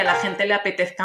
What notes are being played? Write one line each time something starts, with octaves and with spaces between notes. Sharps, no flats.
A#4 F5 G5 G#5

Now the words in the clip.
a la gente le apetezca